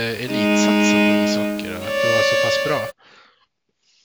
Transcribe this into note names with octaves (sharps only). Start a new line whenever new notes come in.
G#3 D#4
C#5 D5